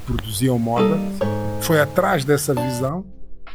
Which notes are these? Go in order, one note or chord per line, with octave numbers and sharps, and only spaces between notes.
G3 A#3 D#4 A4
G#2 A4 C#5
D4 A5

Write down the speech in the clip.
produziam moda, Sim. foi atrás dessa visão,